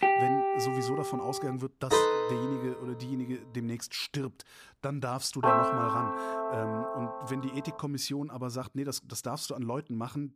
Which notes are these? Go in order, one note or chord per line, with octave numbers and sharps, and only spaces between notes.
G4
D#4 A4 B4 C5
A3 C4 E5